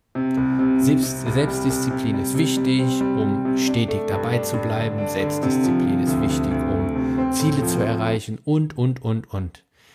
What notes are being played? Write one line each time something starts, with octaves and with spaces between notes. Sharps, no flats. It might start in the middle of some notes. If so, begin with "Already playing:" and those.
C3
C2
C3
C3
C3
C2
G3
C2
C3
G3
C3
G3
C4
G3
G3
C3
D4
A3
G2
D4
G2
D3
D4
D3
C3
F3
F3
D2
D2
D2
A3
C3
C4
A2
F3
F3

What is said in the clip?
Selbst, Selbstdisziplin ist wichtig, um stetig dabei zu bleiben. Selbstdisziplin ist wichtig, um Ziele zu erreichen und, und, und, und.